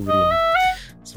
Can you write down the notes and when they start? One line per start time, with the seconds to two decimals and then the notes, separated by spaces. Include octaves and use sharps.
0.09 D#5
0.31 E5
0.55 F#5